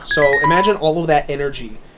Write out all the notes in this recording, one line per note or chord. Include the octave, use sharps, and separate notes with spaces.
G#6
B6
A#6
B5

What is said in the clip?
So imagine all of that energy